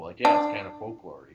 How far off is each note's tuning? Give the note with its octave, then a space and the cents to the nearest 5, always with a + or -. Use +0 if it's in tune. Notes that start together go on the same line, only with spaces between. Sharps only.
D4 +20